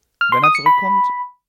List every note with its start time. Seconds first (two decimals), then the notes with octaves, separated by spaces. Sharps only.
0.21 F6
0.32 C6
0.44 D#6
0.55 C#7
0.66 B5